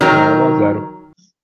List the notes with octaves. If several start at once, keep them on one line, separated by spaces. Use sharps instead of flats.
D#3 F#3 A#4